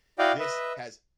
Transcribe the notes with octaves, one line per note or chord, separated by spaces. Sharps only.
E4 F#4 D5 D#5 F5 G5
B4 D#5 E5